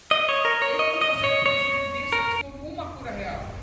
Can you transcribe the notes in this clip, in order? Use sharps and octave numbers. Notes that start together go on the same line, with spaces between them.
D#5
C#5
A#4
C#5
D#5
D#5
C#5
C#5
A#4